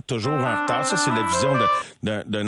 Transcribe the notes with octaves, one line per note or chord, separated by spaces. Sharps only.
C4
D4
C4
D4
E4
C5
D5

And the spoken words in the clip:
toujours en retard. Ça, c'est la vision d'un